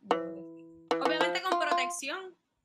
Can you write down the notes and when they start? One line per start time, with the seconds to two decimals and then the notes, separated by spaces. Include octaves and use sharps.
0.11 E3
0.91 E3
1.05 E3
1.21 F3
1.52 F4
1.71 F4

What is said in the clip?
Yo creo que sí. Obviamente con protección,